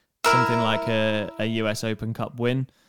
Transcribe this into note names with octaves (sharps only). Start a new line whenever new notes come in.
E4 A#4 E5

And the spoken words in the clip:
something like a, a US Open Cup win